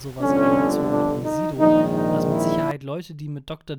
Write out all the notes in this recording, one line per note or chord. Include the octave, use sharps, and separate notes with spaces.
G1 F2 D3 C#4
D4
D#4
A#1 G#2 D#3 D#4
D#4
E4